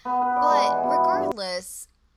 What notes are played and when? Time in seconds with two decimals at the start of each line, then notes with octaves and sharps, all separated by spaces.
0.05 B3
0.22 B4
0.36 D5
0.50 G#3
0.69 E3
0.83 B2
1.12 G2